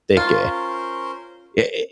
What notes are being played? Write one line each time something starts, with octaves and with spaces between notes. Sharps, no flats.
C#4 F4 A#4 C5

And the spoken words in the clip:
tekee. E,